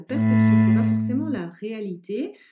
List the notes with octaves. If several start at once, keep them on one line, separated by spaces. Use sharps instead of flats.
A2